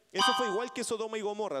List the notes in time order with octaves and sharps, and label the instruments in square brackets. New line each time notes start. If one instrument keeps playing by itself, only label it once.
[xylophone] G5 B5 C6 D6 D#6 G6